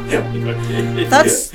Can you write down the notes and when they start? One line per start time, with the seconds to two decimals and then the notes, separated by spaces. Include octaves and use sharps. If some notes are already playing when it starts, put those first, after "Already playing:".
Already playing: A#2 G4
0.40 A#2 F4
0.68 G4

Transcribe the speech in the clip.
That's